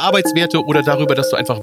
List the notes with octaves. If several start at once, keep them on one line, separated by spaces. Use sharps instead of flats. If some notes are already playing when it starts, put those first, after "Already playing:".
C5
D#4
D#4
D#4
D#4
C5
C5
C5
D#4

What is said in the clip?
Arbeitswerte oder darüber, dass du einfach